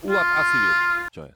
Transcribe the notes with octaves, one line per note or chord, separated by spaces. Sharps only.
F4